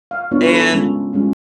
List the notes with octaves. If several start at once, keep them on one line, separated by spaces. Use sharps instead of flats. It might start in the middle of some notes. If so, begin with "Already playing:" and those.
F5
B3 D4 F4 C#5
B4
A4
G#3 C#4 F4
G#3 C#4 F4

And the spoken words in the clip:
And